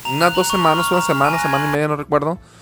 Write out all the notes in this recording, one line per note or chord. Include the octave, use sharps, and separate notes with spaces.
A#5 F7
F#6
A#5 F#7
C#6 F7
F6
F6
A#5
F6
G#5 D#7
A#6
F#6
G#6
C6 F#7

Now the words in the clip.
Unas dos semanas, una semana, semana y media, no recuerdo.